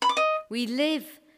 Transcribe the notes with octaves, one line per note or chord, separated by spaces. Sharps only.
B5
D6
D#5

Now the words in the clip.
We live